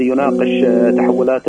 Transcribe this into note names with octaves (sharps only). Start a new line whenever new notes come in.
F#3 B3 C4